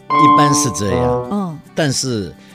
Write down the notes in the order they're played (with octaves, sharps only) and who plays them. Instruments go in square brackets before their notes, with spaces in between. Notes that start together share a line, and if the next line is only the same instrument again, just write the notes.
[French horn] D3 [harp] C6 C#6
[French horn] B2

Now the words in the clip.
一般是这样。嗯，但是